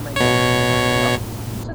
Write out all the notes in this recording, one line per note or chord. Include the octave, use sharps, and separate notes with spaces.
B2 C#5